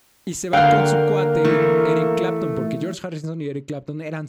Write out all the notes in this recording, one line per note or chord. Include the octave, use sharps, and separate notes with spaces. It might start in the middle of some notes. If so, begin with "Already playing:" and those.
D3 A#3 A#4 F5 G5 C6 F#6
E3 A3